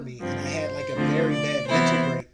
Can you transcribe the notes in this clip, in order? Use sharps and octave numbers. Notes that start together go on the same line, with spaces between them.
G2 F3 C4
C5
D2 D3 F3 C4
D5
C3 E3 B3 E4 C5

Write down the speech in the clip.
me and I had like a very bad mental break.